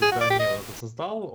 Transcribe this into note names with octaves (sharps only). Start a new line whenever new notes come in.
G#4
F#4
D5
G4
D#5